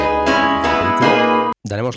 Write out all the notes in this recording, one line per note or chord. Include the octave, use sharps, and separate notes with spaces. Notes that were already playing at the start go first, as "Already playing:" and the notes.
Already playing: D#4 G#4 B4
G#3 C#4 E4
G#3 B3 E4 B4
A#2 A#3 D#4 G#4 B4